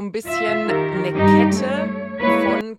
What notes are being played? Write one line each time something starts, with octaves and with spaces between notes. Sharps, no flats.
F4 E5
D#3 G4 A#4
G2 D#4 G4
A3 C#5
G#3 A#3 E4 B4 C#5